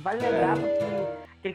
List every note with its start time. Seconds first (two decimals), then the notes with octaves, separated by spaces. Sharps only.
0.20 B3 E4 A#4
0.55 D4 G#4
0.80 D3 E3 F4
0.98 D#3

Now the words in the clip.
vale lembrar é. porque aquele